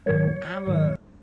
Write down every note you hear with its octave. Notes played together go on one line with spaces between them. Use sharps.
G#2 D#3 F#3 C#5
G#2 D#3 F#3